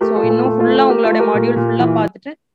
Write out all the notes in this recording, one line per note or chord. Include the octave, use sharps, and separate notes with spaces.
A3 G4 A#4
F4 A4
A#2
F4 A4
A3 F4 A4
F4 A4
A3
F4 A4
A3 G4 A#4
F4 A4
A3
G4 A#4
A#2
A#2
E3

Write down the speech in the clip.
ஸோ இன்னும் ஃபுல்லா உங்களோட மாடியூல் ஃபுல்லா பார்த்துட்டு